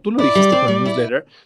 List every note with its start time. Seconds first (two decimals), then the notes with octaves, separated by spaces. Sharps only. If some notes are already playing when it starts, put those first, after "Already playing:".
0.19 E4 D5
0.35 G3
0.52 C4
0.68 G3
0.85 E4